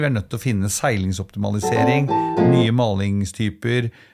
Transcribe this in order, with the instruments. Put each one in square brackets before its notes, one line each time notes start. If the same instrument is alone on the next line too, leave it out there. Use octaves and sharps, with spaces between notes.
[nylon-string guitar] F#3 A4
C4 C#4 A4 D5 F#5
E3 G4 A#4 A5
A#2 F3 G#3 A3 C4 F#4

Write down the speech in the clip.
Vi er nødt til å finne seilingsoptimalisering, nye malingstyper,